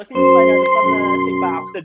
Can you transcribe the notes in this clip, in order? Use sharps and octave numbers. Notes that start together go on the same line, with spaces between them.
F#2 C5 C6
B1 F#2